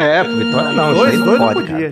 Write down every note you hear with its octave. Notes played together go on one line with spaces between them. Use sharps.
A#3 A#4 F6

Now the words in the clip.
É, pro Vitória não. dois, não dois não pode, podia, cara.